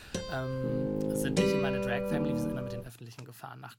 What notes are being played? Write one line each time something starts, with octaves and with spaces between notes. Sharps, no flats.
C5
G#1
G3 B4
D#2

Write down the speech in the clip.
ähm, sind ich und meine Drag Family, wir sind immer mit den Öffentlichen gefahren nach